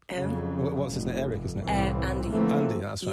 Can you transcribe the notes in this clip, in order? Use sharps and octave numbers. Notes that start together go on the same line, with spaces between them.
F2 C#3 F#3
F1
C2 A2 E3 C4
D3 E3 F3 A3 A#3 C4